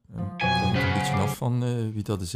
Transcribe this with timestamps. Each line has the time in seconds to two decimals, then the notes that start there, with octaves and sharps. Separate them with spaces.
0.18 F3
0.41 F2 B2 F#3 G#5
0.75 C#3 C5 F#5
1.12 D6 C7 D7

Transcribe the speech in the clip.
Eh, het hangt een beetje af van eh, wie dat is.